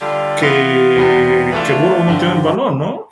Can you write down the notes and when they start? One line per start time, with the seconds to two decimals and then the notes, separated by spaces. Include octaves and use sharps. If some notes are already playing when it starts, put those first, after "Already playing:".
Already playing: D3 G3 D4 F4
0.40 E3 B3 F4
0.97 E2 C3 G3 B3
1.53 E3 A3 D4 F4
2.08 G2 D3 F3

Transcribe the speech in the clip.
que, que Burrow no tiene el balón, ¿no?